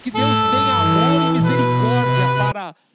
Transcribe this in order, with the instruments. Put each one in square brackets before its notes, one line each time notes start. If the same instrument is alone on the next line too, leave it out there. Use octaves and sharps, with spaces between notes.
[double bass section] A2 [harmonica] A4
[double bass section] G2
E3
[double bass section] B2 [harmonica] B4
[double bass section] C3